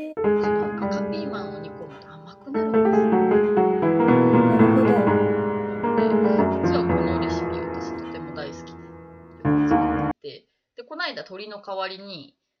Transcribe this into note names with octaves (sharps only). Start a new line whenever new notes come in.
A4
G#3 G#4
G#3 G#4
G#3 G#4
G3 G4
A3 A4
A3 A4
G4
G#3 G#4
F#3 F#4
G#3 G#4
F#3 F#4
E3 E4
A#3
B2 B3
A#2 A#3
A2 A3
G#3
G3
G#2 G#3
A#3
A3
G#3
G3
F#2 F#3
F2 F3
E2 E3
D2 D3
D#2 D#3
D3